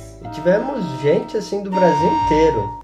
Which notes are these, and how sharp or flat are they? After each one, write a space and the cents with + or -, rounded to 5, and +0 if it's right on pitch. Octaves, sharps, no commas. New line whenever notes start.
D#4 +0 E5 +15
D4 -15 A#5 +0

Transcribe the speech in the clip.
E tivemos gente assim do Brasil inteiro.